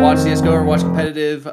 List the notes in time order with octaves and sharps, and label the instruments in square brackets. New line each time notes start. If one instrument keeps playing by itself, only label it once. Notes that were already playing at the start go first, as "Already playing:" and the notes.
Already playing: [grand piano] F1 [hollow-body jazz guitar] C4
[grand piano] D#3
F2
F1